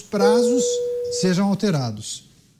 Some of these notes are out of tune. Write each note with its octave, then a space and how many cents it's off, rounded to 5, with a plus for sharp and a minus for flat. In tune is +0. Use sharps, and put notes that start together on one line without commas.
B4 -30